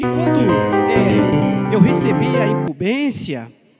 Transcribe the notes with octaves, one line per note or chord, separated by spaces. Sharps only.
B2 B3
D#4
B2
G#2 C5
G4
B2 G3
G#2
B2 D4
D3
C3 G3
G4
D3 F3
C3
D3 C4
C5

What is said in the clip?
e quando é, eu recebi a incumbência